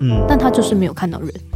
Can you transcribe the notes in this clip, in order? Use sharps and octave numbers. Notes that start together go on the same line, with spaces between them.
F2 G#2 C3 A3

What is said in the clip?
嗯，但他就是没有看到人，